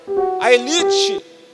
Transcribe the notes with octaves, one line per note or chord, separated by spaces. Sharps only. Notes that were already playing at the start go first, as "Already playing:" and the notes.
G4
F#4
G4